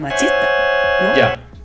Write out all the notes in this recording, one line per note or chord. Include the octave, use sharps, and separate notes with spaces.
C5 C#5 E5 F#5 G#5